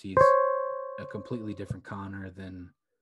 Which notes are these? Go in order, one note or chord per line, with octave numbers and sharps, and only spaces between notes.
C5 C#5